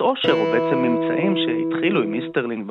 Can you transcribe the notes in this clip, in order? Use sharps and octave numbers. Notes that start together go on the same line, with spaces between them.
E3 E4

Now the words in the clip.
עושר, או בעצם ממצאים שהתחילו עם איסטרלינג